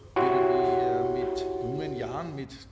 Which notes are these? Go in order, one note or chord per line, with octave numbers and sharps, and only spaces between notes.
E4 F#4 G4 C#5 F#5 C6